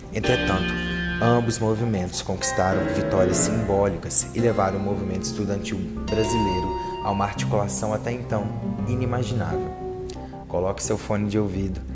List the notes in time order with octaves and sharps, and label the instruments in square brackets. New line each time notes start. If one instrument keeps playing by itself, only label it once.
[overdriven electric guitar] F3 [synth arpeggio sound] A#3 D4 G4
[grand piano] C5 G5 A#6
D#3 E3 A3 C#4 E4
F3 B3
A#1 G#3 D4 E5
[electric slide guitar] A3 F4 G#4 [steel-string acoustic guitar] C4
[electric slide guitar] F4 [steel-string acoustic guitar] E5 [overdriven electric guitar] A#5
[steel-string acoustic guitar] F#3
[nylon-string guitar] A#2
G3
G#2
F#4